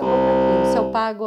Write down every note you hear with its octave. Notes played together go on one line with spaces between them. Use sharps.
C2